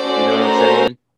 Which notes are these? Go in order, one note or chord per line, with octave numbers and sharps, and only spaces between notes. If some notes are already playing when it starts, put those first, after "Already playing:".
Already playing: A3 C#4 F#4 A4 C5 D5
A#4 C5